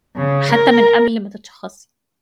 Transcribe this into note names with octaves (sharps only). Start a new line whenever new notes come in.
C#3
A#4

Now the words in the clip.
حتى من قبل ما تتشخصي؟